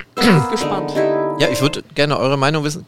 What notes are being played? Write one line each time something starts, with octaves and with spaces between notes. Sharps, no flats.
A#3 B3 C5 E6
D3 G#3 D#4
D3 D#4 E4 G4 D#5
C5 D5 A5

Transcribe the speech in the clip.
Gespannt. Ja, ich würde gerne eure Meinung wissen.